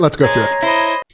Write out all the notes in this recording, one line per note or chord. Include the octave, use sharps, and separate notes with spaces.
G#3 C#5 A#5 G#6
E4 C5 D#5